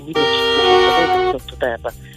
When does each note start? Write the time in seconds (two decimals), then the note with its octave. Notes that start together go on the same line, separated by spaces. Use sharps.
0.15 C3 G4 A#4
0.61 F#4